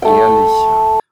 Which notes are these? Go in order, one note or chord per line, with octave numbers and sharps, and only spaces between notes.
A3 G5